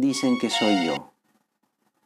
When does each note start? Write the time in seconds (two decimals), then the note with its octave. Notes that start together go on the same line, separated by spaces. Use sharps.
0.12 C#6
0.51 F5 F#5 A#5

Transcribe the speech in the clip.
dicen que soy yo?